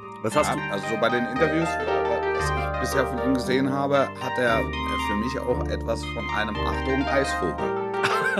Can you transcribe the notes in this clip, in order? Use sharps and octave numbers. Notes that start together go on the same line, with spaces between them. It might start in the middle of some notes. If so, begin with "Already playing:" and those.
Already playing: A2 G3 A#5 C6 D6 D#6
D#2 D3 G3 A5 C6
G5 A#5
D#5 G5
D#5 G5
D#2 D#3 G3 D#5 G5
F5 A5
A4
G4 A#4
A4
G4
D5
D2 D3 G3 C5 D#5
G5
D5 F5
C5 D#5
G4 A#4
A#4 D5
G2 D3 G3
A5 C6
G5 A#5
D2 C3 D#3 A#5 D6
C6 D#6
C6
A#5 D6
D2 D3 F3
C6 D#6
C6
A#5 D6
D2 C3 D#3 G3 A5 C6
G5 A#5
C6
G5 A#5
F5
D#5 G5
C5 D#5
A2 G3 G4 A#4
A4
G4 A#4
A4 C5